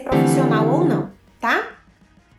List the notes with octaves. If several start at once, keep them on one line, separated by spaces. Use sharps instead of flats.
D3 E3 F3 G3 A3 C4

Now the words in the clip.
profissional ou não, tá?